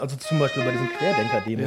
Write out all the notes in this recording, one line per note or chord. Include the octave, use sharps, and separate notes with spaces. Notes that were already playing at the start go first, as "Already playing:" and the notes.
D#5
F4
G#4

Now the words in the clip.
Also zum Beispiel bei diesen Querdenker-Demos.